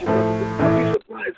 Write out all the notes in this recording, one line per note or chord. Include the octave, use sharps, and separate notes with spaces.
A2 F3 A3
A#1 A2 E3 A3